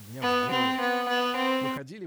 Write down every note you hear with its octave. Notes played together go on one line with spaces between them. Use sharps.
B3
C4
B3
B3
C4